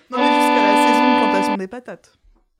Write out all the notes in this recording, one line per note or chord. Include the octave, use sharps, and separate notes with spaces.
B3 D4